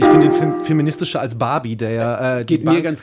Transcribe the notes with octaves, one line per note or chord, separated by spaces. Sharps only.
D#4 F4 G4